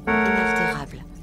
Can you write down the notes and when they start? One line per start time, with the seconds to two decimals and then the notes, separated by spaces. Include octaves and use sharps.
0.07 A3 A#4 C#5 F#5